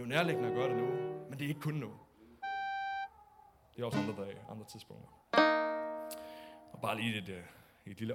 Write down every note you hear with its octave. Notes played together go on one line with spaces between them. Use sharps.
D#3 G3 F#4
G5
C#3 G#3 D4
A#3 D#4